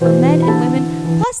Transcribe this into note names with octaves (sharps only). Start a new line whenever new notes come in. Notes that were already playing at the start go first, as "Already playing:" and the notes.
Already playing: B2 E3 C5
E3
B5
D3 A4 A5
D3
E3